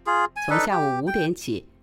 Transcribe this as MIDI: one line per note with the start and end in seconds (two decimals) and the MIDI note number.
0.07 0.25 65
0.07 0.25 68
0.36 0.50 80
0.50 0.65 62
0.50 0.65 63
0.50 0.65 69
0.50 0.65 71
0.71 1.00 67
1.07 1.26 79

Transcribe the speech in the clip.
从下午五点起，